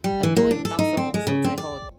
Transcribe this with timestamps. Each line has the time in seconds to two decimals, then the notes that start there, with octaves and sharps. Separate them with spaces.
0.04 G3
0.23 E3
0.36 A#3
0.51 D4
0.65 A4
0.79 D#4
0.97 C4
1.14 G#3
1.27 C#3
1.44 C4
1.58 D5